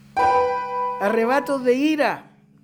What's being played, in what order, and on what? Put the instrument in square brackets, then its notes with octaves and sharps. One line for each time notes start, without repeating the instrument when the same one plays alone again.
[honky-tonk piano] B4 G5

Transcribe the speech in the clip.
arrebatos de ira,